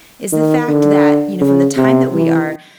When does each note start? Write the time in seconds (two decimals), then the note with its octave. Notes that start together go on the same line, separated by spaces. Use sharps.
0.32 D#3
0.68 D3
1.41 C#3
1.77 C3
2.14 E3